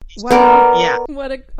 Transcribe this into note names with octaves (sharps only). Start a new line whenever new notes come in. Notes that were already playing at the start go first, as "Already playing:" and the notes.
B3 A#4 D5